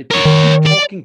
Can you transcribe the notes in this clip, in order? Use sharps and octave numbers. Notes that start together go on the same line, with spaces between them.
A#4 C#5
D#3
D5